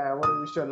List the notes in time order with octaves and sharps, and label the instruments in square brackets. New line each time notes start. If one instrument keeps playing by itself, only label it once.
[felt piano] D#6